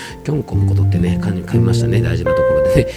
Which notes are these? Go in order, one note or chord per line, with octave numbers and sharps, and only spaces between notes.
G2
F3
A#2
C5